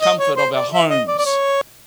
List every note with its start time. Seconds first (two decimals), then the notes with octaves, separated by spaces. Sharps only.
0.01 D#5
0.19 C#5
0.36 C5
0.54 D5
0.72 E5
0.90 D#5
1.08 D5
1.18 D5
1.25 C#5